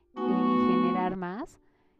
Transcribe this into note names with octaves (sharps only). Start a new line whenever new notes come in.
A3 B3 D#4 F#4 G#5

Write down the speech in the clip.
eh, y generar más,